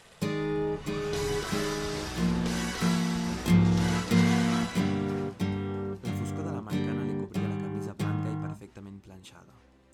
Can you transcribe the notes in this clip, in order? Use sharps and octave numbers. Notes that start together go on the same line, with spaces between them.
D#3 G#3 D#4 G#4 D5
D#3 G#3 D#4 G#4 D5
D#3 G#3 D#4 G#4 D5
G#2 F3 A#3
G#2 F3 A#3
G#2 F3 A#3
G#2 F3 A#3
G2 D3 G3 A#3
G2 D3 G3 A#3
G2 D3 G3 A#3
G2 D3 G3 A#3
G#2 D#3 G3
G#2 D#3 G3